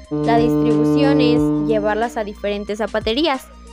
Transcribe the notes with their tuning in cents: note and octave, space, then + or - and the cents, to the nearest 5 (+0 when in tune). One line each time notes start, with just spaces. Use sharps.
D3 +30